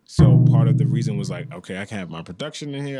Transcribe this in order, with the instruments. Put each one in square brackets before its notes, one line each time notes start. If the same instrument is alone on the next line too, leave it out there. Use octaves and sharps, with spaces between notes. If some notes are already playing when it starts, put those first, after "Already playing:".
[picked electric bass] B2 D3 D#3 F3